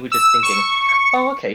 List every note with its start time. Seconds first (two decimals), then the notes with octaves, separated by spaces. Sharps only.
0.12 E6
0.43 C#6